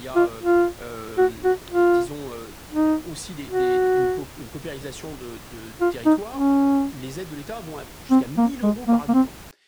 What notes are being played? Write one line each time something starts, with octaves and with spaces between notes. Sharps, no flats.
F4
F4
F#4
F#4
F4
D#4
F#4
F4
D#4
C#4
C4
A#3
G#3
A#3
A#3
C4